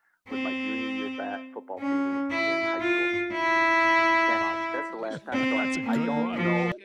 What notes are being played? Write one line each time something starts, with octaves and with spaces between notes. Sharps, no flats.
C4
C#4
E4
F4
E4
C4
A#3
F3